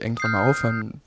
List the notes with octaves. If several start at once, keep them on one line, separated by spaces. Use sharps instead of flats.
D#6 F6 G6 C7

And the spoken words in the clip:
irgendwann mal aufhören